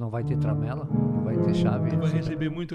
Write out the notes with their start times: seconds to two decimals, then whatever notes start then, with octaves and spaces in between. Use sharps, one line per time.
0.18 D#2 D3
0.87 E2 B2 D3 G#3 A#3
1.31 G#2 C3 E3 F3 G#3
1.69 D#3 E3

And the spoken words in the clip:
não vai ter tramela, não vai ter chave. Tu vai receber muito